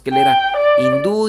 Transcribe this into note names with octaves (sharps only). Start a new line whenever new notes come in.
G5
D5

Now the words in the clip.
que él era hindú